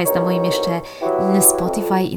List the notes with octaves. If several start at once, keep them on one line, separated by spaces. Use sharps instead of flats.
C2 B2 D#4 C#5
E3 F#3 E4 F#4 G4
F2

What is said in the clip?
jest na moim jeszcze mm, Spotify i